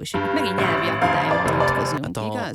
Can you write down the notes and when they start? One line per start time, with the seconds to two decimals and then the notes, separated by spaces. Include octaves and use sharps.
0.14 G2
0.58 A1
1.02 F2 F5
1.31 D5
1.46 F1
1.60 D5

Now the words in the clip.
És hogy itt megint nyelvi akadályokba ütközünk, hát a, igaz?